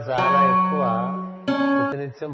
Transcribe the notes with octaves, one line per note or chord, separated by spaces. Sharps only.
F#3
C#4